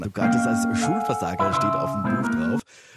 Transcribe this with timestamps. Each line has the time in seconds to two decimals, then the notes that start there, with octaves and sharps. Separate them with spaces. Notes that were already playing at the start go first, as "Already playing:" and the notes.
0.21 A#3 C#4 A#4 D#5 F5 G5
0.81 A4 F5 F#5 G#5
1.39 E4 B4
1.52 C#3 E5 C6
2.04 G#3 B3 E4 C5
2.23 A#3 F#4 A#4